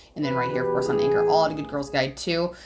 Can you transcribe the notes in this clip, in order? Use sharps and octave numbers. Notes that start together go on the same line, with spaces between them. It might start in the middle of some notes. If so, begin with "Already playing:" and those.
E2 B2 B4
G4
A2 E3 G#4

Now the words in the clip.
and then right here, of course, on Anchor, all at a Good Girls Guide 2,